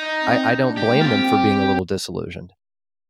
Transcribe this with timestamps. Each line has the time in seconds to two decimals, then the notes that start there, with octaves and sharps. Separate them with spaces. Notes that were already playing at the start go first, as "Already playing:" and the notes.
Already playing: D#4
0.22 C4
0.50 D4
0.77 G4
0.87 G#3
0.96 A#3
1.01 F4
1.05 C4 G4